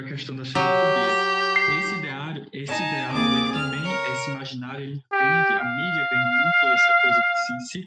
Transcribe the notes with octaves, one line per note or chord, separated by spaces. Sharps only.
F#3 G4
C7
D#4 G#5 A5
D#2 C4 G#4 D6 A6
D2 F6
A#4 C#5
G4
F5